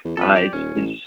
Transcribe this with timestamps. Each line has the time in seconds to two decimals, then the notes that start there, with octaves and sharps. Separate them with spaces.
0.05 E2
0.17 F2 A4 B4
0.36 G4 D5
0.53 D#1 C#4
0.75 A1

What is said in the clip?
uh, is is